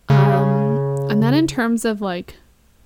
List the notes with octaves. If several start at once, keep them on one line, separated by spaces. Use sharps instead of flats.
C#3